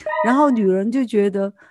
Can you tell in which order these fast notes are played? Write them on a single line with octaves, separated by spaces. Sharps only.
D#5 A#5 B5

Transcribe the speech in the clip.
然后女人就觉得